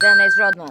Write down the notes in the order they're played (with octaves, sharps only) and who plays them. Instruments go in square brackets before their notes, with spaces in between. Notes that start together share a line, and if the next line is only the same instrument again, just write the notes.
[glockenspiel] G6